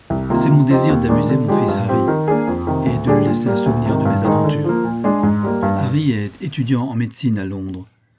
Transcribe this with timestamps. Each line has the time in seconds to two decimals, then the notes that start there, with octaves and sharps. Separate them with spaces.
0.10 C2
0.30 C3 D#3 A#3 F4
0.50 C3
0.69 F3 C4 D#4 G4
0.89 D#2
1.09 D#3 G#3 D4
1.29 D3
1.48 F3 G#3 D#4 G4
1.68 G2
1.89 F3 C4 G4
2.08 D#3
2.28 A#3 D4 G#4
2.47 F2
2.67 C3 D#3
2.86 D2
3.07 D3 G3 D4 G#4
3.27 A#2
3.46 G3 A#3
3.66 D2
3.86 C3 D#3
4.05 G2
4.25 D#3 G#3 D#4
4.44 D3
4.64 F3 A#3
4.84 A#2
5.04 G#3 D4 G#4
5.23 G#2
5.43 G3 A#3
5.62 G2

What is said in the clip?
c'est mon désir d'amuser mon fils Harry et de lui laisser un souvenir de mes aventures. Harry est étudiant en médecine à Londres